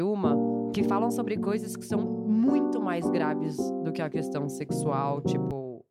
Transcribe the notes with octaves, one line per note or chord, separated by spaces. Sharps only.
A#2 G3 A#3 D4
A#2 G3 A#3 D4
A#2 F#3 A3
A#2 F#3 A3
G3 B3 D4 F#4
G3 B3 D4 F#4
G3 C4 F4
G3 C4 F4
C3 D#3 F#3 A#3
C3 D#3 F#3 A#3